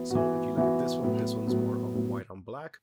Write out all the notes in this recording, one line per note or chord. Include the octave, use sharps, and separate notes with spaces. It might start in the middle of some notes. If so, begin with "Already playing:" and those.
Already playing: E3 B3 F#4
E3 B3 F#4
E3 B3 F#4
A2 F#3 B3
A2 F#3 B3
A2 F#3 B3